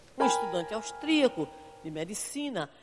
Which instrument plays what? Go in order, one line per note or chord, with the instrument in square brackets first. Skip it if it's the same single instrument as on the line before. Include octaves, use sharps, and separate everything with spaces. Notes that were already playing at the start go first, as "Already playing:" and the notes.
[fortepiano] A#4 G5 G#5 B5